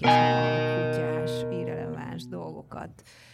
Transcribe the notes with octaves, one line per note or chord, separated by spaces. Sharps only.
B2 A#4 D#5 G#5